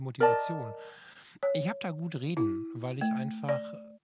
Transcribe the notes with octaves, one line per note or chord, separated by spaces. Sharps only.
A#4 D5 D#5 A5
C#5
E4
A3
D5